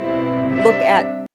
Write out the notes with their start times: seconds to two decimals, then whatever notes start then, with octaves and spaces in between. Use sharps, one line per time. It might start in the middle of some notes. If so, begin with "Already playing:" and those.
Already playing: B2 G3 C4 E4
0.48 C3 G3 D4 E5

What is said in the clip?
look at